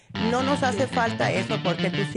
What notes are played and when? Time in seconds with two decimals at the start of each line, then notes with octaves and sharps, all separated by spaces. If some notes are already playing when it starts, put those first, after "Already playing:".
0.15 G2
0.20 F2
0.39 G2
0.49 F2
0.63 G2
0.78 A2
0.92 F2
1.06 A2
1.21 C3
1.36 A#2
1.50 D3
1.65 E3
1.79 F3
1.94 D3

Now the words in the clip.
no nos hace falta eso porque tus